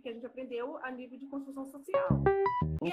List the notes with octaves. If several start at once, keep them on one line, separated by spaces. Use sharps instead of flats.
C#5
C#2
G4
B5
D#2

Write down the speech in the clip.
que a gente aprendeu a nível de construção social. E